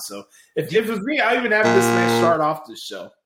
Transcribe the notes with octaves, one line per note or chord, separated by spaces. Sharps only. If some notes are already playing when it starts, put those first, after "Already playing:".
A#2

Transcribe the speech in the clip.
So if, if it was me, I even have this match start off the show.